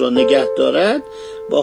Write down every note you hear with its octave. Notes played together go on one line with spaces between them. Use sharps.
A4 C5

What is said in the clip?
را نگه دارد با